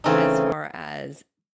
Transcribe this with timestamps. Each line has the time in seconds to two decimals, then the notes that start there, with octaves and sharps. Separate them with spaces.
0.04 C#3 E3 A3 C4 D#4